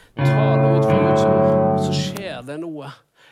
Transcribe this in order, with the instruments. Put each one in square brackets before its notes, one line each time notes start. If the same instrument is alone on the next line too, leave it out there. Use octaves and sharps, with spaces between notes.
[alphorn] A2 [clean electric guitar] C#3 F4
[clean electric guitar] G2 D3 F#3